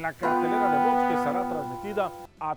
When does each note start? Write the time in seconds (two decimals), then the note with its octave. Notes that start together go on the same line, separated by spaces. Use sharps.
0.23 B3 F4 B4 G5